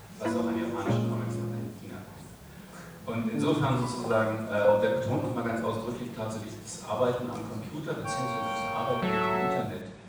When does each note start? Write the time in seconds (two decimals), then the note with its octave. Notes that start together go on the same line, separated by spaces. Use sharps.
0.25 A#3 E4 F4 B4
0.86 A#2 G#3 C#4 F4
3.22 A3
3.34 D3
3.61 B1
3.82 B5
4.11 F6
4.65 C5 A#5
8.05 A#3 C#5 G5
9.02 F#3 A4 E5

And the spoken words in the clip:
was auch an japanischen Comics noch. Und insofern sozusagen, äh, und der betont nochmal ganz ausdrücklich tatsächlich, das Arbeiten am Computer bzw. das Arbeiten mit dem Internet